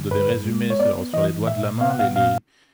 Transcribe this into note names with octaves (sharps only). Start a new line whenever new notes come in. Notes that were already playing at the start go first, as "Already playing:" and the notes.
Already playing: D3
G2 B4
G#3
C#5
B3 D5
E3 D#5
A#2 E5
B3 F5
F#5
F5
A#2 F5